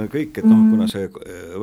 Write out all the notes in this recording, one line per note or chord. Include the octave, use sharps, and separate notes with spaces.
A3